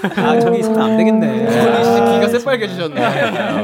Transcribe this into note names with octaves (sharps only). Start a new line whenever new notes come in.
A#3
A3
A#3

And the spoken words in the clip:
아 저기 있으면 안 되겠네. 건희 씨 귀가 새빨개지셨네.